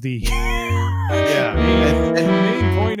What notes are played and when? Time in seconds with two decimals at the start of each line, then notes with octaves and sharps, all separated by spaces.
0.23 D#1 A#2
0.69 F#2
1.10 D#4 G4 D5
1.54 D2 D#3 E3 A#3
2.25 F#3 G3 E4
2.60 F#2 F#3